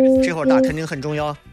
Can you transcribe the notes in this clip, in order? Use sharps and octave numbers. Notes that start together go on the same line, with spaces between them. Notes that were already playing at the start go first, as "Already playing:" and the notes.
Already playing: C4
C4